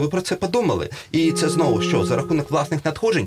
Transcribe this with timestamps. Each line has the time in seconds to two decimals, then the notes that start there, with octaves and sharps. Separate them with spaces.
1.22 F3 G#4